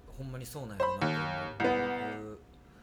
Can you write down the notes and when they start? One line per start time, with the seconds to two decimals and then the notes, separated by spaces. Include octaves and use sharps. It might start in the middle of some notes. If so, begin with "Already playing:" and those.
0.80 C5 B5
1.02 D#2
1.60 C2 B3